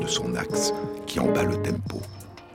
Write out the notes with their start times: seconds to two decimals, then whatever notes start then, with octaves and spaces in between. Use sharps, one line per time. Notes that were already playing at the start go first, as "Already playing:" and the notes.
Already playing: E3 A3 E4 G#4
0.52 G#3 D4 G#4
1.24 G#3 D4 G#4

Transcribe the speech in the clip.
de son axe qui en bat le tempo.